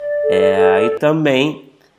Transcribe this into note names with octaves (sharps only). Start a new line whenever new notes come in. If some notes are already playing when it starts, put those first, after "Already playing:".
Already playing: D5
A4
A4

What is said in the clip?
é, e também